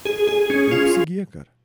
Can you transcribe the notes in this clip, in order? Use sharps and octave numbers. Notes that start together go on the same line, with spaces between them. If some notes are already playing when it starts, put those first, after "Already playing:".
G#4
G#4
C#4
F4